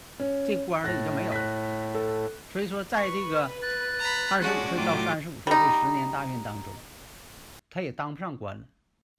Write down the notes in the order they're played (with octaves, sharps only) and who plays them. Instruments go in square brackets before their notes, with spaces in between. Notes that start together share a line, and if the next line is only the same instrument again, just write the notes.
[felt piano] C#4
[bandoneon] A2 [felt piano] F#6 A6 A#6
[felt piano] F#6 B6
A4
[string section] B4 [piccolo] C#6
[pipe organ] F#6 [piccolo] A6
[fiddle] A#5 B5
[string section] G#3 C#4 D4 [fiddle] F#4 D5
[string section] A2 F#3 D6 [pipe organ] F4 [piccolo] G5
[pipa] G3 D#4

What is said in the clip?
这官儿的也就没有了，所以说，在这个二十五岁到三十五岁这十年大运当中，他也当不上官了。